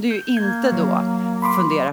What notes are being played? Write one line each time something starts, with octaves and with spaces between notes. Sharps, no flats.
G6
A#3 G#6
F#3
B5 C6 D6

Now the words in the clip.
du ju inte då fundera